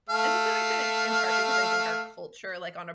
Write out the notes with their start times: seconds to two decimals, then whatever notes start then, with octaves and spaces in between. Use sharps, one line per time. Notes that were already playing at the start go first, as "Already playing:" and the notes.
0.09 A3 A4 F5